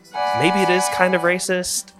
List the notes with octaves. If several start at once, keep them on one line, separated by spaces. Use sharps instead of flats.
D5 F#5 G#5 B5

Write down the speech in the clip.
maybe it is kind of racist.